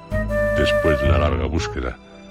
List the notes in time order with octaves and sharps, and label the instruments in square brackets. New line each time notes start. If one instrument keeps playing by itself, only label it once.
[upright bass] G#1 A3 [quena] D#5
[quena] D5
[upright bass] E2
[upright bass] A1 [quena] G#4